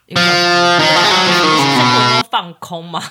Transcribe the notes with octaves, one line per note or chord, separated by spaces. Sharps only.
F3
D#3
F3
G#3
F#3
F3
D#3
C#3
B2